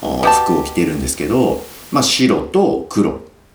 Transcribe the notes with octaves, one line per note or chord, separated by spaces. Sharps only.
B2 G4 A5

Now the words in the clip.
服を着てるんですけど、まあ白と黒。